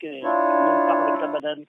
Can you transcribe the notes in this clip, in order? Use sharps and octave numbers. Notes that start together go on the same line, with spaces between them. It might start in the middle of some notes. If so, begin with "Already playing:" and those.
D4 E4 F4 C#5